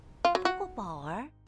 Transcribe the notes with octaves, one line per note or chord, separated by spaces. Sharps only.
F4
F#3
F#4